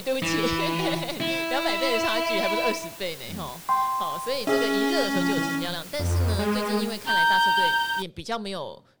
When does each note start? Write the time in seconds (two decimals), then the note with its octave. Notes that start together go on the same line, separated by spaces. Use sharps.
0.23 E3
1.21 E4
3.69 G5 C6
4.47 C#4 G#4 E5
5.15 F3
5.37 E3
5.99 F2
6.39 G#3
7.05 A#5 G6